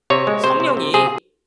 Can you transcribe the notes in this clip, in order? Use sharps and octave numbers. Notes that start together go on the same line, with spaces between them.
C3 C#5
G#3
C3 C5
C3
C3
C3 G#4